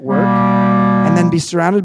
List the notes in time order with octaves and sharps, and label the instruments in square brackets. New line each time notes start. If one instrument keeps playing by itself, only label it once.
[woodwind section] B2 G3 A#3